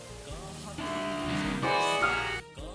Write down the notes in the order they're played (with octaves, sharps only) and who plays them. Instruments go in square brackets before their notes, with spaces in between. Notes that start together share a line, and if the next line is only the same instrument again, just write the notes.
[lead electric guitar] D4 E5
[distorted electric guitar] C2 A#3
[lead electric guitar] E4 B4 [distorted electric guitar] F#4 [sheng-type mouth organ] G#4 D5 D#5 [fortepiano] C5 D6
[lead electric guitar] G4 G#4 [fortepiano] F5 D#6 F6 [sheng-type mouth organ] A#5